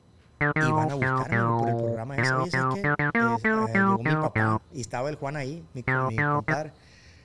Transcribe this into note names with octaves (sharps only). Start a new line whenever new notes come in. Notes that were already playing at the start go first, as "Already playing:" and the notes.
D3
D#3
C3
A#2
A#2
C3
C3
D3
D3
A#3
A3
G3
D#3
A2
C3
D3
D#3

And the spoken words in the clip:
y van a buscarme por el programa ese. Oye, ¿sabes qué? Eh, eh, llegó mi papá y estaba el Juan ahí, mi, mi compadre.